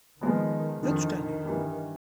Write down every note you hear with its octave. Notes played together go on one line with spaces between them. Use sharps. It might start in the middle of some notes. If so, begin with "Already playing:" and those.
D#3 F3 G#3 B3
F2 D3 D#3 F3
D#3
G2 E3 G3